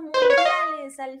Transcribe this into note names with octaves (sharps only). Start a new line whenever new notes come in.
C5
B4
C#5
F5
D#5